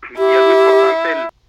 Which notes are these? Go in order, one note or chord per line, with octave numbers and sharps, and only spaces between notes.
E4 G4